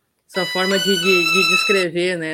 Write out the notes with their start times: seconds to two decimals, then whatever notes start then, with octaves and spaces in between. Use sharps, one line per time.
0.35 B5
0.71 F#6
1.05 E6